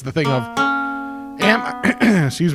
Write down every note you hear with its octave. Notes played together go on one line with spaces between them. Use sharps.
A#3
C#4
B3